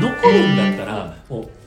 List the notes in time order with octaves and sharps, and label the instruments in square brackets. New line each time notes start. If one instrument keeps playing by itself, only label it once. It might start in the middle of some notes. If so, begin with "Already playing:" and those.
Already playing: [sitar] D4
[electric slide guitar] F#3
G3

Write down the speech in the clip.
残るんだったら、もう